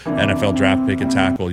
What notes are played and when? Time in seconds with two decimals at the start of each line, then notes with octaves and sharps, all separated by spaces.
0.05 C3 E3 A#3 D4 E4
0.42 D4
0.53 C4
1.00 C3 G3 A#3 C4 E4